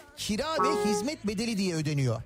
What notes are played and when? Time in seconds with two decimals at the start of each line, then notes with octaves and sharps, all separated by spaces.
0.58 F#3 G#4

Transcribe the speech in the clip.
kira ve hizmet bedeli diye ödeniyor.